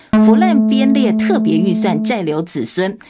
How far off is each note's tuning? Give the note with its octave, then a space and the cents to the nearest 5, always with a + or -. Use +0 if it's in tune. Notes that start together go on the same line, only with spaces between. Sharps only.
A3 -20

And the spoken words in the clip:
腐烂编列特别预算债留子孙。